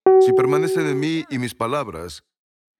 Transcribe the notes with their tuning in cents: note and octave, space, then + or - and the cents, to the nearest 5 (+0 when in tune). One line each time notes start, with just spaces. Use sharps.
F#4 +40